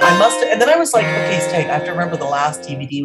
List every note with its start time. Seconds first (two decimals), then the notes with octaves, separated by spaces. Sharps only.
0.01 D#4 F4 C5 C6 G6
0.94 F2 D#3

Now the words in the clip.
I must, and then I was like, okay, Steg, I have to remember the last DVD